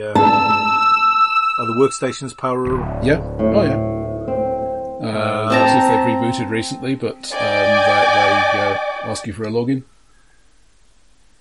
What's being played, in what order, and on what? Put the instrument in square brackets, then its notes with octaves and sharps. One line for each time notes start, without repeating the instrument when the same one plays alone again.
[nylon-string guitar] A5 [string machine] E6
[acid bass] D1
[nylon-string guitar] A2
C4
[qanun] C4 A5 A#5
[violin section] D5 D#5 G5 G#5 D6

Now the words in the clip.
Uh, are the workstations power? Yeah. Oh, yeah. Uh, Um, looks as if they've rebooted recently, but um, they, they uh, ask you for a login.